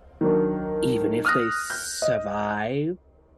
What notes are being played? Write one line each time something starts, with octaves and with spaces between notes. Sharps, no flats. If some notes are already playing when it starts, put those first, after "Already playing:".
D#3 F#3 D4
D#6 F6 F#6 A#6
G6
D#5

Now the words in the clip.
Even if they survive